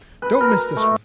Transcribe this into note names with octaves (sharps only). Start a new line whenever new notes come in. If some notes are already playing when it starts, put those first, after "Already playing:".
B4
A#4
A3